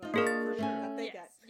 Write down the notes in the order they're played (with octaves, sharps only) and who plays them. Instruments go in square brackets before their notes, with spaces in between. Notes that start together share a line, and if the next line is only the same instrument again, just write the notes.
[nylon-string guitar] D#4 F4
[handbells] A#3 G#4 A#4 [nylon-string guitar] D4 F4 F5
[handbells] A6
[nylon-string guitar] A3 C#4 G#5